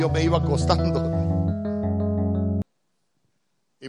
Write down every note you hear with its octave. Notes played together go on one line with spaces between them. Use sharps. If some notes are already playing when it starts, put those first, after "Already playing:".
Already playing: C#3 F#5
E2
E3
E3
E2
E3 E5
E3
F#2
F#2
G#3
G#3
F#2
G#3
F#2
F#3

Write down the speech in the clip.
yo me iba acostando. Y